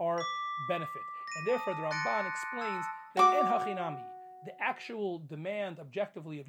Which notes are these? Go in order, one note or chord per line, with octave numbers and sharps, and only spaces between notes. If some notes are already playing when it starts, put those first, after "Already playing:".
D6 B6
A#6 D#7
A5 D#6
C6 F#6 A6 A#6 C#7 D7
A5 E6
F#4 D6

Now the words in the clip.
our benefit, and therefore the Ramban explains that en hachinami, the actual demand objectively of